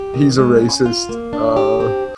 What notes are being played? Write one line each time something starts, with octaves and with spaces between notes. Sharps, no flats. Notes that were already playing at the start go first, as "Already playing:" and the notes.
Already playing: G4
D#3
G#3
C#4
F4
A#3
D4
G4
C4